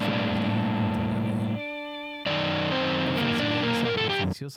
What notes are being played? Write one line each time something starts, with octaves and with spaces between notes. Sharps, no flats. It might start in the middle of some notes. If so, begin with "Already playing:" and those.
Already playing: A2 G3 A#3 D4 D5
F#2 D#3 D#4 D5
C4 C5
A#3 A#4
D4 D5
A#3 A#4
A#4
A4
G4